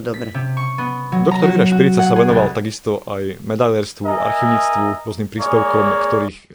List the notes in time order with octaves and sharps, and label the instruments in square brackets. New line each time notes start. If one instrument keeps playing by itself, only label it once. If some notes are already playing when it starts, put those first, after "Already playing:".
[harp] B6
C3
C#6
B3
F#3
A#5
F#4
F#4
F#5
G#4
C2
[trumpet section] A#4 D#5 E5 G#5 A#5
G#3 A#3 G#4 C#5 D5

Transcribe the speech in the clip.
dobré. Doktor Juraj Špirica sa venoval takisto aj medailérstvu, archivníctvu, rôznym príspevkom, ktorých